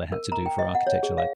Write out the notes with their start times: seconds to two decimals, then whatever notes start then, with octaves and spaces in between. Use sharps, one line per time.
0.12 A#4
0.32 A#5
0.46 G5
0.59 D#5
0.75 F#5
0.87 C#5
1.03 G#4
1.18 F5